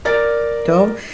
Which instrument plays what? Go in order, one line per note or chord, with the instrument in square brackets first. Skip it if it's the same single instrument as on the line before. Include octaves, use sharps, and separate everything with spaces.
[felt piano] A#4 D5 A6